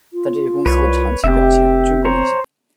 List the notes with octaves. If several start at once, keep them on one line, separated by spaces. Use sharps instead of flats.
F4
C2 B4 C#5
F1 C4 G4 E5
C5 C#5 A#5